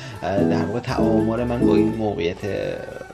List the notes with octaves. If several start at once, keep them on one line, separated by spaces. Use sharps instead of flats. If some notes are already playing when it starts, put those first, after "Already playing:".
E3 B3 E4 G#4
E3 A3 E4 G#4
E3 A3 E4 G#4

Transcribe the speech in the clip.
در واقع تعامل من با این موقعیت